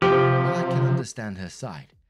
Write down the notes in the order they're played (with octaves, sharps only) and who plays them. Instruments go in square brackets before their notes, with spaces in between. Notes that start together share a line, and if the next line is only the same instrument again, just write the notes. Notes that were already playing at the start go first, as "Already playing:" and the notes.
[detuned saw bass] C3 [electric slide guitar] F3 [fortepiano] G4